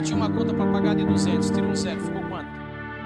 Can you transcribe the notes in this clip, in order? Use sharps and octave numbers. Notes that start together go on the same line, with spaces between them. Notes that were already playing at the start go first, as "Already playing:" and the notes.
Already playing: D#3
G2
A#3
G3
D#3
G2
A#3
G3
A#3
E3